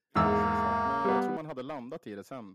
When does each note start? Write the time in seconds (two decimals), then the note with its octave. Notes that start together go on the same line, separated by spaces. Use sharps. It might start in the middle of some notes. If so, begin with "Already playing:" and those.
0.16 E2 G#2 A#3 E6
1.05 G3 B3